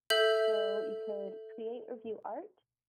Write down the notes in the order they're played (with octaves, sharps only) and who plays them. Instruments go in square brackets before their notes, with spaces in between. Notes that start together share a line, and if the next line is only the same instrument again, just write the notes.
[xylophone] A4 E5 G6